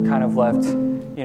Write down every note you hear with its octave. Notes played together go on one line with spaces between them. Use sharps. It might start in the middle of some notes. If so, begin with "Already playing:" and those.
Already playing: E3 A3
C4
C4